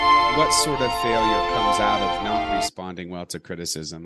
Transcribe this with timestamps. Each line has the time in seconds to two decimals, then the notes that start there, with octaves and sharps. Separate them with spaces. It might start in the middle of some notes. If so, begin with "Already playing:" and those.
Already playing: D4 F4 A4 C6
0.75 C4 F4 A4 A#5
1.12 A5
1.50 G5
1.86 G5
2.23 A3 D#4 G4 F5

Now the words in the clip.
what sort of failure comes out of not responding well to criticism?